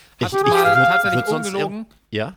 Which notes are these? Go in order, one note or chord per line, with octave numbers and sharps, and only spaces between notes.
G4
G#4
G4
F5
F5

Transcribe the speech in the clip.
Hat mal würd- tatsächlich würd ungelogen Ja?